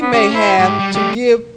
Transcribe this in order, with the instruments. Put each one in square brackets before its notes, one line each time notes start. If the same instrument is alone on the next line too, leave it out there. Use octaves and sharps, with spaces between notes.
[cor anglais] B3
[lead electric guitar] C#4 [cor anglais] G4
[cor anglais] E4 [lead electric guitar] C5
[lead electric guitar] G#2 [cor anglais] G4
[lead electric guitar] G3
[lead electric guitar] G3 A3 [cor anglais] G4